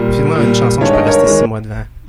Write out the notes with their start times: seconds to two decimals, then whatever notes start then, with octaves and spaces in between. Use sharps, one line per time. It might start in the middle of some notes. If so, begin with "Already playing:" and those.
Already playing: A#2 G3 A#4
0.35 A#2 G3
0.81 G2 D#3 G#3 C#5
0.93 D#5
1.07 A#4 C#5
1.26 D#3 G#3